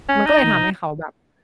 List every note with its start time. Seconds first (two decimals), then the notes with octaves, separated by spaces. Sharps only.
0.09 C#4
0.26 D#4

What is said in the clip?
มันก็เลยทำให้เขาแบบ